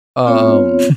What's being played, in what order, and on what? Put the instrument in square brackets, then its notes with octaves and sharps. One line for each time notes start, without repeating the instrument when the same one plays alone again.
[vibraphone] B3 C4 F4 C#5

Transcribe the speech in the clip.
um